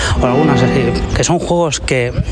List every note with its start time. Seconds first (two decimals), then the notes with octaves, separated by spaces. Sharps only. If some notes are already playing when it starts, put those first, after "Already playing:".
0.14 F3 F#3 G#3 B3 G4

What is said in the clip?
o algunas así, que son juegos que